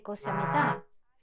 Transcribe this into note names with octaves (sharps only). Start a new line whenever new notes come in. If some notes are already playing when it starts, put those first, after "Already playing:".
C#3 E3
A#3 D4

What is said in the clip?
cose a metà.